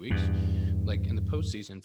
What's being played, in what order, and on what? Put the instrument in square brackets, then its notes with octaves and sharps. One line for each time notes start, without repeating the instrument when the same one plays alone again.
[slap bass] E2 G2